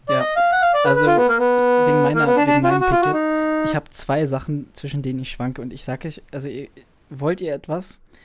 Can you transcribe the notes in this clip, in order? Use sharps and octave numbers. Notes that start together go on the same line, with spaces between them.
D5
D#5
F5
F#5
F5
D5
B4
B4
F4
B3
A#3
B3
A#3
B3
D4
D4
F4
F#4
F#4
F4
F#4
D#4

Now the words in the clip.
Ja, also wegen meiner, wegen meinem Pick jetzt. Ich habe zwei Sachen, zwischen denen ich schwanke und ich sage euch, also ihr, wollt ihr etwas,